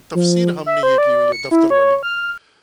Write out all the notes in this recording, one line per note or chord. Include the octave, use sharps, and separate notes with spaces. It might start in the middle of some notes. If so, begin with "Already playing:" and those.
F3
E5
C5
D5
C#7
E4
C#5
F6